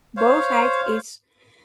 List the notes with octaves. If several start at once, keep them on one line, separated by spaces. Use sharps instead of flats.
C5 C#5 F5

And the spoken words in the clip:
Boosheid is